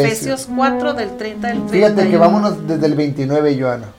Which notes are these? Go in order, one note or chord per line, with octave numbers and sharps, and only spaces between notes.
B3
G#3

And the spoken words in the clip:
Efesios, 4 del 30 al 30. Fíjate que vámonos desde el 29, Joana.